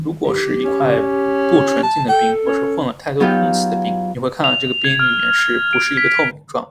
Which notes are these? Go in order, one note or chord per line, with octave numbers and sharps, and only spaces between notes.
G4
C#4
A5
A4 G5
C#4
F#3 B3 D#4 F4 G4
F7
G#6
F6
G#6
D7
B6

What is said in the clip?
如果是一块不纯净的冰，或是混了太多空气的冰，你会看到这个冰里面是不是一个透明状？